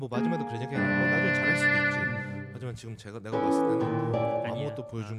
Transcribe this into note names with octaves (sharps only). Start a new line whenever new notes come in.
A#3 G#4
G2 C3 D4
E3 B3 C#4 E4 A4
D#2 A#2 D#3 E3
C#5 D5 E5 G#5 A5